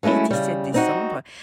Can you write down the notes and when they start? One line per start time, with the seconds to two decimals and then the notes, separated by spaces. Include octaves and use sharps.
0.03 F#3 G#3 A3 C#4 E4
0.31 C#3 G3
0.74 C4 D#4 F#4